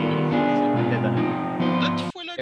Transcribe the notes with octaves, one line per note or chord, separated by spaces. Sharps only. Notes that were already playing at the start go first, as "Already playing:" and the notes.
Already playing: D#3 G3 B3 F4
B3 D4 G#4
B2 G#3 C4 F4
F3 C4 D#4
F3 B3 F4 C5